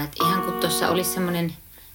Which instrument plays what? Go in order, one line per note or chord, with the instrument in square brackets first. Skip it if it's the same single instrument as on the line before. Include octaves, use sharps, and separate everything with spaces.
[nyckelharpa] A#3 F#4 [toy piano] D6